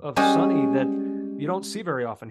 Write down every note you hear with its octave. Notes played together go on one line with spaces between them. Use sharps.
G3 G#3 C#4 F#4 D#5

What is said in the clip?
of Sonny that you don't see very often.